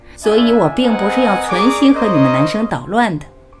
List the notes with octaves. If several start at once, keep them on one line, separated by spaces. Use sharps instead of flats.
D4 E4 F4 D5 E5 G#5
C4 A#4 B4 D#5 F#5 G#5
G#4 A#4 D5 C#6 D6
A#4 C5 C#5 D#5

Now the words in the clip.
所以我并不是要存心和你们男生捣乱的。